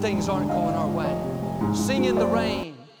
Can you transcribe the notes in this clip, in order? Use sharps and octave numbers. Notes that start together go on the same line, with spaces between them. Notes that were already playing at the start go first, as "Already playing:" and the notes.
Already playing: G#2 G3
E1
D3
G#1 D#5 F5
G#1
F3
F1 C#5 D#5
C3
F1
G#2
G#2
F#3
F#1 C5 D5
F#2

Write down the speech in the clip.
things aren't going our way. Sing in the rain